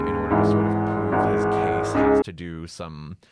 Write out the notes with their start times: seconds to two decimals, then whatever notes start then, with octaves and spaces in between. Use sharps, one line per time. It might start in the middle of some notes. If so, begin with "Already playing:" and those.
Already playing: D#2 C#3 G#3
0.30 G#1 G#2 E3 G#3
1.12 G#1 G#2 E3 G#3
1.95 C#2 C#3 G#3 D#4 G#4